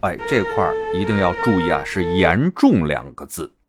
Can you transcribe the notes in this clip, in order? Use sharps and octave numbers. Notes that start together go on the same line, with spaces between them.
A#4
A4
A#4
A#4
A4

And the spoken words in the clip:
哎，这块一定要注意啊，是“严重”两个字。